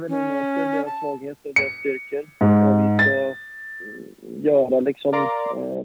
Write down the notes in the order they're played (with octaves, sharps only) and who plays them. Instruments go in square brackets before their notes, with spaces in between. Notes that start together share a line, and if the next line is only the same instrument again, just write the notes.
[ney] C#4
A5
[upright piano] C#7
G#2
A6
[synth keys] A#4 D5 F5 A#5 C6 D6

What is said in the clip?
vi nu möter, deras svagheter och deras styrkor. Och vad vi ska eh, göra liksom eh,